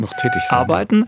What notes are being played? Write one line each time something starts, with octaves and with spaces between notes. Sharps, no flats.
F#5